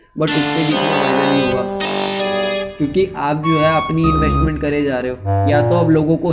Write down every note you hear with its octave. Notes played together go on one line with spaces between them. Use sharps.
D3 A3 D4 F4
C#2 G3 B3 C5
G1 D#4 A5
B1 G#4 D5
C#6
C#2 D#6
G2
A#2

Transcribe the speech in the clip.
बट उससे भी इतना फ़ायदा नहीं होगा। क्योंकि आप जो है, अपनी इन्वेस्टमेंट करे जा रहे हो। या तो आप लोगों को